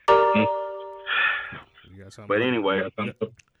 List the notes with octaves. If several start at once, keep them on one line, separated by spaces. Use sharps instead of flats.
G4 A#4 D5 A#5 D6